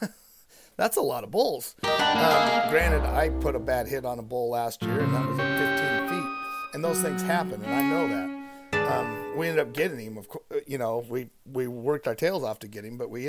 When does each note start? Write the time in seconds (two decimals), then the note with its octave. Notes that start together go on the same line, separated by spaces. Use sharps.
1.84 G4 A#4 D#5
1.99 D4 F#5 B5
2.15 A#3
2.31 G#4 D#5 E5
2.46 G#4
2.80 C2
4.82 A2 F3
5.00 C#3 C4
5.39 C#4 G4 C#5 G5
6.08 D#6
6.85 F#3
7.65 C#4
8.73 D4 G#4 B4 D5 A5